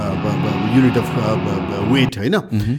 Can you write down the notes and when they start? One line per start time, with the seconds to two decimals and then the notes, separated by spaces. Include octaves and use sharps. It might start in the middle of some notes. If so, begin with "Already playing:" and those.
Already playing: E2
0.12 C#3
0.33 F3
0.43 F#4
0.54 E2
0.75 E2
0.96 C#3
1.17 F3
1.39 E2
1.59 E2
1.81 C#3